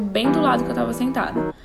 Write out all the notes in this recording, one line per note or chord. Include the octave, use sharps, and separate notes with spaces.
E3 G3 B3
D#3 F#3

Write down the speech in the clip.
bem do lado que eu tava sentada.